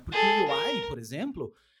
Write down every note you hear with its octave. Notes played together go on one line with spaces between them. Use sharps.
G#4 A4
A#4